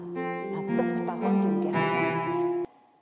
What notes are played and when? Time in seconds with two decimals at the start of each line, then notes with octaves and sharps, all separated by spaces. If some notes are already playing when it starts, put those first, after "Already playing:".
Already playing: F3
0.15 C4 A4
0.41 G3
0.68 F3 A#3
0.95 A3
1.21 G3 A4
1.48 F4
1.74 C3 E3
2.01 E4
2.27 F4